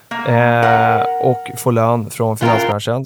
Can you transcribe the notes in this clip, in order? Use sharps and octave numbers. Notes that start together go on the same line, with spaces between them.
A#3
A#4 F#5
E3 F4 A#4 G5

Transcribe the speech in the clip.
eh, och får lön från finansbranschen.